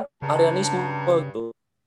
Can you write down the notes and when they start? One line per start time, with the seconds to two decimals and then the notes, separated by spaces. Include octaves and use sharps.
0.22 G2 C#3 A5 A#5